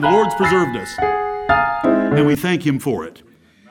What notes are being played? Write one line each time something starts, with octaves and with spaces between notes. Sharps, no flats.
F5 G#5 A#5 B5 F#6
G#5 B5 E6 A6 A#6 C7
G#4 F#5
F5 G#5 A#5 D#6 F6 A6
G#3 C4 D#4 E4
D3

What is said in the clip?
The Lord's preserved us, and we thank Him for it.